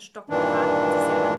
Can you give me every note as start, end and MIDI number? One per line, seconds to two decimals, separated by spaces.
0.30 1.34 43
0.30 1.34 46
0.30 1.34 51
0.30 1.34 52
0.30 1.34 62